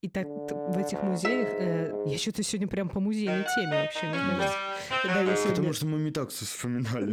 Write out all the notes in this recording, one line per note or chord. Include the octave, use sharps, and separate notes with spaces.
D3
D2
G#2 E5
G#2
D#3
F#5
D#4
D#4
C#4
G3
C4
F#3
G#2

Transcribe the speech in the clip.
И так в этих музеях э, я что-то сегодня прям по музейной теме вообще, мне кажется. Да, да я сегодня... Потому что мы Метаксу вспоминали.